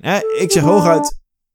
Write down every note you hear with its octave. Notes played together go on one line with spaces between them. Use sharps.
A4
G4
D4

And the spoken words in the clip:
Hè? Ik zeg hooguit,